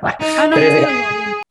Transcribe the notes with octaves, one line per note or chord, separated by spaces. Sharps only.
D#4
G#4
G#4